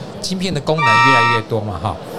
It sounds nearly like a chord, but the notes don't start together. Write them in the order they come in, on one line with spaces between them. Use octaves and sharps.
D6 A#5 E6